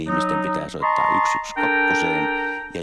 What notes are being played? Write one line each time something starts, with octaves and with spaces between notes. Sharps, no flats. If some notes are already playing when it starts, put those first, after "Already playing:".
F#3 D#4
D#5 A5 A#5 C6 C#6
D4 A4 A#4 G5 A#5